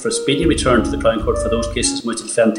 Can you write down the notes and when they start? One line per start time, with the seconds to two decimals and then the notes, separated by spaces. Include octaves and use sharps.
0.06 A#4
0.42 F1 C#2
0.60 C#4
1.19 G1 C#2
1.33 D5
1.80 C#4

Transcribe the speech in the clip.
for a speedy return to the Crown Court for those cases in which the defendant